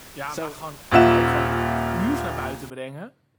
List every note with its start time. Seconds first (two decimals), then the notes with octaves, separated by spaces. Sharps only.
0.91 D#1 A#2 F4 E5 F#5 E7